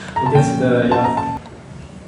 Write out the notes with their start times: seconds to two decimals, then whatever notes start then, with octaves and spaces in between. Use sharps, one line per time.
0.16 A#5
0.26 A5
0.35 A#2 F3 C#4 G5
0.92 A5
1.04 A#5
1.17 A5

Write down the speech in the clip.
Und jetzt, äh, ja,